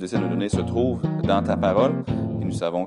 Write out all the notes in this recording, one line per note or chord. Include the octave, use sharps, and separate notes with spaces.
A#2 F#3 A#3
F2 A#2
D#3 F#3
F2 E3 A3 B3
C3 F3 A#3
D1 G#1 F2 A2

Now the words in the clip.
désires nous donner se trouve dans ta parole, et nous savons